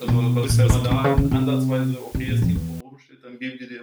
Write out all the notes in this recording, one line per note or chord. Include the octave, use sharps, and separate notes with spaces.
B2
A#2
B2
C3
C#3
C#3
C3
C3
A#2
F2
E2